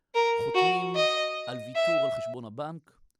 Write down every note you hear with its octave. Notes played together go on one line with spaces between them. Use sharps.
A#4
F#4
D#5
E5